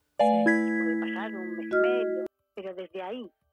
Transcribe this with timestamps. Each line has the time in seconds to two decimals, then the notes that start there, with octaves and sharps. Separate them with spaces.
0.19 A3 B4 D5 F5 G#5
0.46 E4 G#6 B6
1.71 F#4 D#5 F6